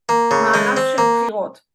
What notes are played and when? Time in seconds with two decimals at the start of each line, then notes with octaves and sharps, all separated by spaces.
0.09 A#3
0.31 C#3
0.54 G#3
0.77 C4
0.98 A#3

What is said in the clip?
מהלך של בחירות.